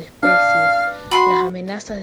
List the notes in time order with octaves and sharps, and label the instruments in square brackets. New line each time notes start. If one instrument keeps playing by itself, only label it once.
[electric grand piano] D4 [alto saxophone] F5
[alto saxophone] F#4 [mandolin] B5 C6